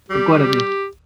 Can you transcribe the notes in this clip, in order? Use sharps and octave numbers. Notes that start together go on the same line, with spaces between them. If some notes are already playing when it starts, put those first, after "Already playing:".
G3 G4
G4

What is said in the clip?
acuérdate,